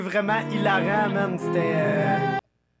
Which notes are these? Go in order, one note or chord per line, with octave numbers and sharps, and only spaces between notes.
D3 F#3 A#3 E4
C3 E3 G#3 F4
G4